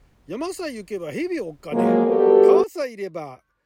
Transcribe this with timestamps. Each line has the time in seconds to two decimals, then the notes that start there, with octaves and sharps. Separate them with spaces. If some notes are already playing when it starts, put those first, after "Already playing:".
1.72 F3 F#3 G#3 A#3
2.07 G3 B3 F#4 G4 A4